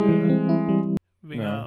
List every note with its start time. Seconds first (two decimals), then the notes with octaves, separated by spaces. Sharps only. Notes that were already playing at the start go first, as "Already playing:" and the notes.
Already playing: G3 G#3 E4
0.09 E3
0.29 C4
0.49 E4
0.69 G3